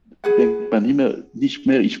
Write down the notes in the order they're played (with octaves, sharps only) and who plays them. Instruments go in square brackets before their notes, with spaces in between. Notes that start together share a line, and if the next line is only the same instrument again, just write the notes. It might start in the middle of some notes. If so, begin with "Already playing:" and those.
[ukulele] G#4 B4 F#5